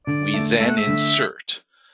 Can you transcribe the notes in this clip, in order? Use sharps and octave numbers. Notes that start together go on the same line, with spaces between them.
D3 D5
A3
A3 E5
F#5
E5
D3